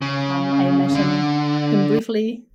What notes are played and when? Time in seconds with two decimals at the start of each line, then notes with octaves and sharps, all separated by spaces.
0.02 C#3
0.95 D3